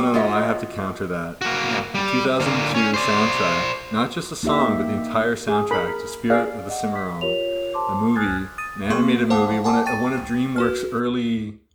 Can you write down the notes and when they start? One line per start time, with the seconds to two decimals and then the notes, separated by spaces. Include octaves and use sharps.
0.14 G#3 F4 F#4 D#5 E5
1.41 A#3 F#4
1.94 G3
2.40 D3 A#3
2.75 C#4
2.94 C5 D5
4.43 A#3 D#4 G4 E5
5.49 G#4
5.71 A#4 B5
6.30 G#4 D5 F5
6.68 D#5 F#5
6.95 B6
7.21 F4 G4 A#4 C#5 F7
7.74 C5 A5 C6 D6
8.16 G#5 D#6 F6 F#6 G#6 A6
8.58 D#6 A6 D#7
8.90 A#3 G#4 C6 C#6
9.30 C5 F5 F#5 A5 D6
9.64 F#5 G#5 A5 D6
9.86 G5 C#6 A6 D#7
10.56 F#4 B4 F6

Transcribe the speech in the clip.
no, no. I have to counter that. yeah The 2002 soundtrack, not just a song, but the entire soundtrack to Spirit of the Cimarron, a movie, an animated movie, one of, one of DreamWorks' early